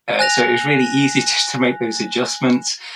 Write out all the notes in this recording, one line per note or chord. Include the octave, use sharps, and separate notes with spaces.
G#5 F#6 A#6 F7